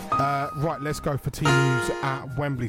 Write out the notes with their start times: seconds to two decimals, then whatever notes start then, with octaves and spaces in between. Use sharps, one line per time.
0.12 D#6
1.45 F4 G#4 A#4 F6